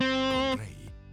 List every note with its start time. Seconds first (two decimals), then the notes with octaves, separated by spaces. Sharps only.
0.01 C4